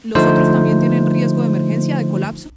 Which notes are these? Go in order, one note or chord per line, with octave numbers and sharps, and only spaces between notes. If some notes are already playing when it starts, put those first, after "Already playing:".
D3 F3 A3 D#4 C5